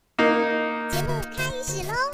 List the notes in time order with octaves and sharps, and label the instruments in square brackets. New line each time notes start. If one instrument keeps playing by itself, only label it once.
[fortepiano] A#3 D#4